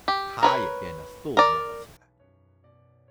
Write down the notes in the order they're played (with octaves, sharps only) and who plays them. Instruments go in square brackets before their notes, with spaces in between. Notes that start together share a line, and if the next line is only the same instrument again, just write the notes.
[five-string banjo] G4
A#4 B4 C#5
A#4 D5